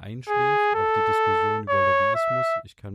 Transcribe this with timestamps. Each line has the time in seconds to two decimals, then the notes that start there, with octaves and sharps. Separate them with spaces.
0.28 G#4
0.75 A4
1.69 C#5
2.15 E5